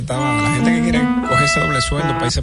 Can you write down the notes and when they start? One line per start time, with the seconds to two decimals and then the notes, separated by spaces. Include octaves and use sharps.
0.16 D4
0.62 A#3
0.95 B3
1.26 E5
1.98 E3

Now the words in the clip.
estaba, la gente que quiere coger ese doble sueldo para irse